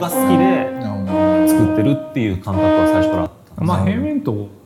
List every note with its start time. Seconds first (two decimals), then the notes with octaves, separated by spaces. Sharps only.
0.13 C4
1.10 D#4
2.54 D#4